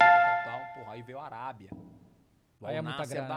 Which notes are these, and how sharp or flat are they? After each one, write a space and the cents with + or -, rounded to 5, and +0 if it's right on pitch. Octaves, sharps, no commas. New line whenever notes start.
F5 +0 A5 +0